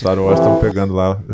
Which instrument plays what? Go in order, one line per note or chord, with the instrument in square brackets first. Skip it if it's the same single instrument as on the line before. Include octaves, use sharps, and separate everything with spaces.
[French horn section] F2 C3 E3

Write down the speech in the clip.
Star Wars estamos pegando lá,